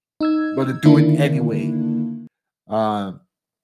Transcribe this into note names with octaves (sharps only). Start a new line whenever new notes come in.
D#4 E6 G#6
D3 D#3 A#3 D4 E4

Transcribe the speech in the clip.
going to do it anyway. Um,